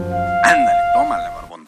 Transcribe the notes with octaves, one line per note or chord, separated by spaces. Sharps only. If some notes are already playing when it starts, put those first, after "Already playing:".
Already playing: F#2 F3
F5